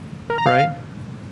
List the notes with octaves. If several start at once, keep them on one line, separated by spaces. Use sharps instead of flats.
A#4
A#5
F5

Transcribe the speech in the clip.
right?